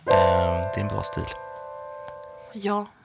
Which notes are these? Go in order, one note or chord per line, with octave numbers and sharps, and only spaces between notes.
B4 C5 D5 E5 A5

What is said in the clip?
Eh, Det är en bra stil. Ja,